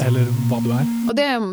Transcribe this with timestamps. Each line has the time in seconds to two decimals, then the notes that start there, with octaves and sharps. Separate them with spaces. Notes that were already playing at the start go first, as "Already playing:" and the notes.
Already playing: A#2
0.36 A#3
0.79 A#3